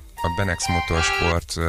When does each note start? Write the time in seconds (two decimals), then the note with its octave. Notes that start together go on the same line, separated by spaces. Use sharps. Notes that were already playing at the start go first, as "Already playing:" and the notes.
0.18 A#5
0.62 G5 C6
0.95 G4 G5 G#5 E6 F6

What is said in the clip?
a Benex Motorsport